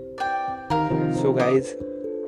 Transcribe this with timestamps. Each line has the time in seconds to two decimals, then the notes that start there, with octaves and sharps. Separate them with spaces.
0.18 D5 G5
0.70 D#3 A#4 F5
0.90 C3 D#3 F3
1.40 D#5 D6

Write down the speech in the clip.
So guys